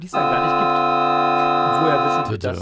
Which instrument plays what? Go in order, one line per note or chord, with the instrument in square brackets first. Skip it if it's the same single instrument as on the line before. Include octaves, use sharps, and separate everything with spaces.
[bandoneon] D3 C4 F4 D#6 E6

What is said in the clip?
die es da gar nicht gibt. Und woher wissen wir das?